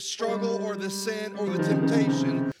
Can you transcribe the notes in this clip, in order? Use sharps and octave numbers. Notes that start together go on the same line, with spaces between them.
G#3
G3
G3
F3
D#3
C#3
D#3
C#3
C3